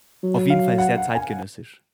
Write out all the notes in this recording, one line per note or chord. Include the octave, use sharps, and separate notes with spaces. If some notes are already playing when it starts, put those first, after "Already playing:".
F#3
F5
F#5
F#5
G#5